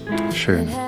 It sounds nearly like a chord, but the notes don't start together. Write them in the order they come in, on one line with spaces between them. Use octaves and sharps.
G#4 G#3 E4 F4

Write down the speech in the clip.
Schön.